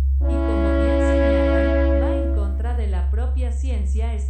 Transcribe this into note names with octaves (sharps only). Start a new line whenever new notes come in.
C#4 E4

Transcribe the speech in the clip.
Y como bien señalan, va en contra de la propia ciencia